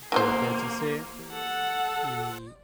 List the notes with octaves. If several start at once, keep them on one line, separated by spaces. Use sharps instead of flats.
E3 A#3 B3 C5
A4 F#5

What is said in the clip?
del THC Y,